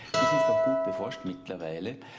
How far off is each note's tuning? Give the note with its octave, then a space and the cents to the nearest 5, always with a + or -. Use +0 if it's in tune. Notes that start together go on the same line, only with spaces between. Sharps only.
B4 +0 E5 -15